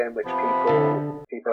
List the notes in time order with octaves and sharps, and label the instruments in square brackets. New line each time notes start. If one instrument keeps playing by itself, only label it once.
[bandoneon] C3 F3 B3 [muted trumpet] B5
[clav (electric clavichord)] D3 A4